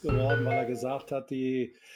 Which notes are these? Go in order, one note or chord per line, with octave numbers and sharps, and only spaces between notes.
A#2 G#4
A#4
F5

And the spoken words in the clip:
geworden, weil er gesagt hat, die,